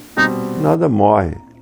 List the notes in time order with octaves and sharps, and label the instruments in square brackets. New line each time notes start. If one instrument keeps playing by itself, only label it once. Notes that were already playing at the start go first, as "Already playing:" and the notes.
[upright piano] B2 G3 C4 [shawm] D#4